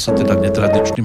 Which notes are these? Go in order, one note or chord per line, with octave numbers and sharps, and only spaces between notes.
F#2 E3 G#3 A4 C#5
D#5
A4 C#5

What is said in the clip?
sa teda netradičným